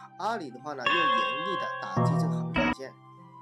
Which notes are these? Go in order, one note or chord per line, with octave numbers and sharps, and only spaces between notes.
C5 C#5 A6
B2 E3 A#3
B1 B3 E4 A#4 C#5